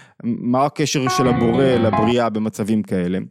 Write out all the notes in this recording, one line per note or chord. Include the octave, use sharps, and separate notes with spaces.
F#4
E2 C#3 B3
F3
D#3 F#3
G#2 F#3 C4
F#2 E5 F5 G#5 C6